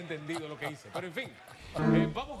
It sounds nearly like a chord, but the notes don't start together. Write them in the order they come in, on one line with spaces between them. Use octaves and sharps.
D#3 A3 E4